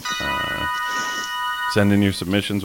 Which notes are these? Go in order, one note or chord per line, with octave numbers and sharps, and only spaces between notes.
B5 D#6 F#6 A#6